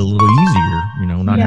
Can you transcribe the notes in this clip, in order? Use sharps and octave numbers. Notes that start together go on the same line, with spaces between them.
C#6
C6
A5
G6
A#5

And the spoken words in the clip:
a little easier. You know, not Yeah.